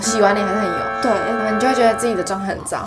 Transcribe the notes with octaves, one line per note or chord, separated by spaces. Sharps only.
A2 A#3 A4 C#5 G5 E6